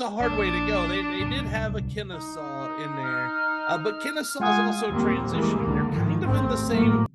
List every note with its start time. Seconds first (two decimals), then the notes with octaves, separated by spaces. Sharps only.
0.20 A#1 D4
1.19 D1 C2 A#2
2.14 D#4
3.04 F6
4.40 G#3 F4 F#5 G#5 D#6
4.89 D#2 A#2 G3 A#3 C4
5.30 E3 G3 G#3 A#3
5.60 C#2 D3 A#3
5.92 G#2 D#3 F3
6.25 G#1 D#2 A3 C4
6.68 G#1 A2 F#3 A3 A#3